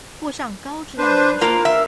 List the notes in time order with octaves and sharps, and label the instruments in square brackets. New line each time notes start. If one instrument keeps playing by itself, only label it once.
[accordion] D4 B4 C5
[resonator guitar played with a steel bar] A#3 F4 [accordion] A#4
[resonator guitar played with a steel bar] E5